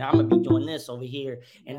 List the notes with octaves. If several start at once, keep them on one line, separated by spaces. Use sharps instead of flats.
A2 E4 G4
G3 B3 E4 F4
A2 E4